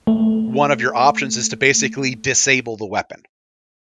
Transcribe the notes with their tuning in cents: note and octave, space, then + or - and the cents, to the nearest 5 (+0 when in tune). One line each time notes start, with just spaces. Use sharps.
A3 +0